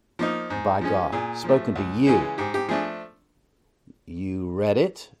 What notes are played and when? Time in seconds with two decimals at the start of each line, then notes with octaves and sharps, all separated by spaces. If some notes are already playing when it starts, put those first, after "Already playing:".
0.19 F3 A#3 D#4
0.50 G#2
0.81 F3 G#3 C#4
1.12 A#2 G#4
1.44 F3 A3
1.76 C#2
2.07 C#3 E3 G#3 C#4
2.38 G#2 G4
2.54 G4
2.68 F3 A3 D4 G#4